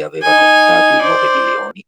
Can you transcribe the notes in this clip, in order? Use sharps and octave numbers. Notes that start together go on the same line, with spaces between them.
D#4 G#5
C5 D5